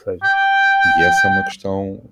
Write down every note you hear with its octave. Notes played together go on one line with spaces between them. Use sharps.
G5